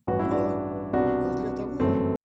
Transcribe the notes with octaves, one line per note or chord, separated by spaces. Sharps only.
A1 G2 E3 F#4
E4
D4 F#4
C2 B2 D4 F#4
G1 F#2 E3 A3 C4